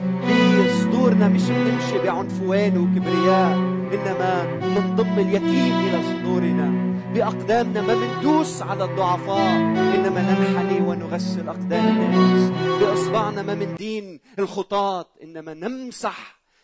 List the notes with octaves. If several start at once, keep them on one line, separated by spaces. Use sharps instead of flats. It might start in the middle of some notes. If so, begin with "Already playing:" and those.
Already playing: C3 F#3
B3 B4
A2 F#3
C3 E3 B3 B4
A2 F#3
C3 F#3 F#4
C3 E3
A2 F#3 F#4
E4
B2 F#3 E4
B2 F#3
B2 F#3
C3 E3 F#4
C3 E3
A2 E3 E4
F#4
C3 F#3 G3 G4
A2 F#3
B2 F#3 A3 A4
F#4
C3 E3 F#4
C3 E3